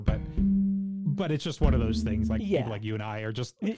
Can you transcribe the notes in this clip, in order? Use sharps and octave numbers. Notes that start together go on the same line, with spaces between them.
D#3
G3
D#2 A3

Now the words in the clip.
But but it's just one of those things. Like Mm-hmm. Yeah. people like you and I are just